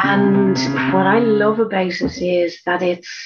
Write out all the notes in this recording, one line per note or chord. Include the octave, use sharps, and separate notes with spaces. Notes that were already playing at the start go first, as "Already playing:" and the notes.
C#3
C3
C#3
C3
C#3
C3
C#3
C3
C#3